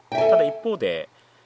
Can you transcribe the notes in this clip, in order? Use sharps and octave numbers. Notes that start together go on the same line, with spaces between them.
A4 E5 G5 G#5